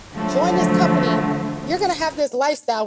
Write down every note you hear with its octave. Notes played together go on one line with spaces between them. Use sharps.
D3 F3 F#3 A3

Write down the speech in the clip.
join this company. You're gonna have this lifestyle.